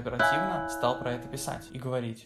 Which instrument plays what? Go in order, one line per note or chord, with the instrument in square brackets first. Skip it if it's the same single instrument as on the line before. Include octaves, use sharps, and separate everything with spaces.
[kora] E4 [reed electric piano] C#5 F5 G#5 [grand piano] F#6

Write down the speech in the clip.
оперативно стал про это писать и говорить.